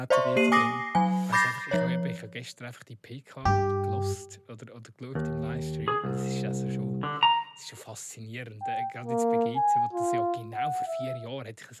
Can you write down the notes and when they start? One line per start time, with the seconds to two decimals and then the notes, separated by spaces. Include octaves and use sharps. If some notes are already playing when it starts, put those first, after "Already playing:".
0.10 C5 D5 E5 C6 C#6
0.36 A#3 G4 C7 D#7 F#7
0.52 G#5 D6 D#6 A#6 C7
0.95 F#3 G#5
1.33 B5 D6 G6 A6 A#6 C7
1.71 F3 C#5
3.45 G2 G4
5.15 D#2
5.88 G#4
6.04 C2
7.03 D3
7.23 A#5
8.62 G5
9.06 A#3
9.57 G#5
9.93 F4
10.54 F#5
10.87 E5